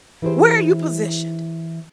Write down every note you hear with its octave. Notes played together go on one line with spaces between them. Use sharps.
E3 E4 G4 G#4 C5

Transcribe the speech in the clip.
Where are you positioned?